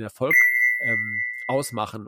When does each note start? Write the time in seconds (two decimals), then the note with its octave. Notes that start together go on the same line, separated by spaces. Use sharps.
0.31 B6 C7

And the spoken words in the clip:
Erfolg ähm, ausmachen.